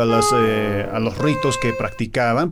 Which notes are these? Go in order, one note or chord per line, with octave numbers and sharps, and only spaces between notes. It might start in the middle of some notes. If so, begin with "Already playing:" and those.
G#4
G2
C5